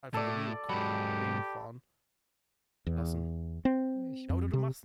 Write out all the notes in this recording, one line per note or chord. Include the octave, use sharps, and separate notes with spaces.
A2 A4 D5
G#2 F#3 G4 B5
E2
C4
F2
C3